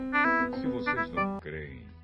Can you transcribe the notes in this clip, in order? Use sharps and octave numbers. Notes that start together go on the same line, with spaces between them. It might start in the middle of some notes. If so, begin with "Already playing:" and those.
Already playing: C4
D4
B3 E4
B3
C4
B3
D4
E4
G3 D5